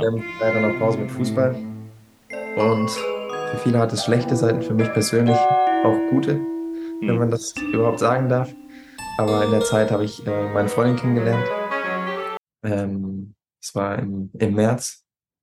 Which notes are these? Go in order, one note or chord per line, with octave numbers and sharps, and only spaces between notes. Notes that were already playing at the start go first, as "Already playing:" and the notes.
F4
C3
A2
A3 C4 D5 C7
B5 C#6
G#3 B4 D#7 F7
B2 D#3 B3 D#6 G#6
D5 E5 F5 G5
A#2 E3 B3
D5 D#5 E6 G#6 C7 D7
F#4 D5 F#5
E4
C4 D4 D#4 A6
A5
A#3
A#4
D#3
D#4
B3
A#3
G#3
F#3
B4
G#3
C#4
F#3
G4
A4